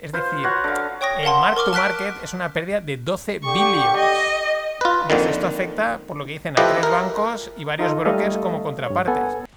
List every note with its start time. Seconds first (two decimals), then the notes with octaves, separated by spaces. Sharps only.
0.13 F4 B4 C5 C6
0.43 F#4 C#5 F#5 B5
0.64 D3 F5
1.01 C#5 G5 C#6 D#6 A#6
1.23 A#4 F5 F#5 A5 C6
1.57 A#4 C#6 D6 F6
1.73 A5 F6 F#6 B6 D7
3.43 D3 G4 C#6
3.96 D#5
4.81 F4 B4
5.10 F2 A#2 D3 D#3
6.57 F3 E4 G4 A4 B4 D#5
6.83 A#4
7.79 D#4 F4 A4 D#5
8.05 G3 A3 A4 D#5 F5
8.86 G2 C#5
9.07 B3 A4 F#5 G#5